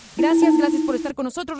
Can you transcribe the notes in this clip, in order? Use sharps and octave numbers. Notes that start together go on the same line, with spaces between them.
E4
E4
D#4